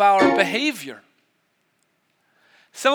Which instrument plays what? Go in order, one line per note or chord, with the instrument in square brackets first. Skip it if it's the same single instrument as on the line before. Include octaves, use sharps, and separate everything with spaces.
[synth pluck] C#4 F4 A#4 A6 C#7